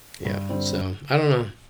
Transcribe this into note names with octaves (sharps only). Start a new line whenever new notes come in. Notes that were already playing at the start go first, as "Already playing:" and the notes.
G2
D3 G3 C4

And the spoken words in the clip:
yeah. So I don't know.